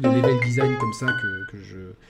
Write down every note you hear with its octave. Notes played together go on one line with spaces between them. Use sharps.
C4
B4
C7
G#4
C6
F#6